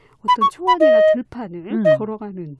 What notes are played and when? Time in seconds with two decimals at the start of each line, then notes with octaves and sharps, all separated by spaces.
0.28 B5
0.41 C#6
0.68 B5
0.81 D#5
1.85 D#5